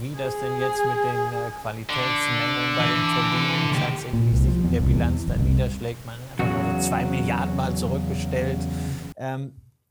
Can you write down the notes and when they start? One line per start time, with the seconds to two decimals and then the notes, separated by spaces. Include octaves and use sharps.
0.19 G#4
1.89 D3
2.79 E3
3.72 D2 G4
4.13 A#2
4.32 C2
4.47 F3
4.63 E2
4.80 C2
4.94 E2
5.28 F#1
5.39 C2
6.39 E2 C#3 F#3 F#4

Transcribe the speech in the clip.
wie das denn jetzt mit den äh, Qualitätsmängeln bei den Turbinen tatsächlich sich in der Bilanz dann niederschlägt man einfach mal so zwei Milliarden Mal zurückgestellt. Ähm,